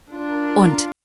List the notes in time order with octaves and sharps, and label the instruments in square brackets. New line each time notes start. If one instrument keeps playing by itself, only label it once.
[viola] D4 [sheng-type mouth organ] F4
[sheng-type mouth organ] A#4
F4
F5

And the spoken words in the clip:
Und,